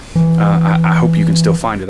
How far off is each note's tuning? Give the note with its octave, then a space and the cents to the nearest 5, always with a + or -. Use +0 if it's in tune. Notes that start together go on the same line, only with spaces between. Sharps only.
E3 +5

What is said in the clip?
Uh, I, I hope you can still find it.